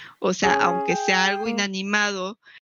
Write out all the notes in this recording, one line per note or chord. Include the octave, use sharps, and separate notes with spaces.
C#4 G#4
G5
A#3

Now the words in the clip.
o sea, aunque sea algo inanimado